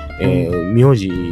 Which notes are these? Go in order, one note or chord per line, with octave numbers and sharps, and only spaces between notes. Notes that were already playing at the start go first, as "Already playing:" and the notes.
C3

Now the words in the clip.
えー名字